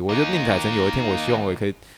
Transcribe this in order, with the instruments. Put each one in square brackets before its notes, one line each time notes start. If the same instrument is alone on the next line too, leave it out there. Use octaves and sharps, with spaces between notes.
[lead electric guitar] A#3 D#4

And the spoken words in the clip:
我就宁采臣，有一天我希望我也可以。